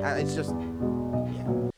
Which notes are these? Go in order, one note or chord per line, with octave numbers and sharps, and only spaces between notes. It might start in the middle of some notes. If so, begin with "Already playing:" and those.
Already playing: G2 D5
D3 G3 B3
E2
B2 G#3
B1 D#5
A#2 F#3 B3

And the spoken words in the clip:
I, it's just yeah.